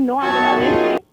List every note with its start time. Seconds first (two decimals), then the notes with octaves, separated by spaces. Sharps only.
0.22 F#2 D#3 F#3 B3 F#4 A5 G#6
0.60 G3 A3 D#4 F4 G#4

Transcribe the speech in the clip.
no agradece